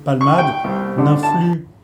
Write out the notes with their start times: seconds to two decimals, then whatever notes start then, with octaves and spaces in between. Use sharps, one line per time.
0.21 C#6
0.38 G5
0.64 C2
0.98 D3
1.23 A5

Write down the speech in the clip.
Palmade n'influe